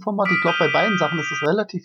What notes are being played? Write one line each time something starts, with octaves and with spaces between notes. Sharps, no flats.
D6 D#6 F6 B6 D7
D#6 F6 G6 D#7 F7 G7
F7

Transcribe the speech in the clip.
Format. Ich glaube, bei beiden Sachen ist es relativ